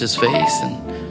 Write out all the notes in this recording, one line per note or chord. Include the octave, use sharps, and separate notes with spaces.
C#6
A#5
E5
A5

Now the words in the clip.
his face and